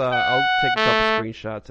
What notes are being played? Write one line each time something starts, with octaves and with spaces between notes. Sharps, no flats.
F#5
A3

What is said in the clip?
uh, I'll take a couple screenshots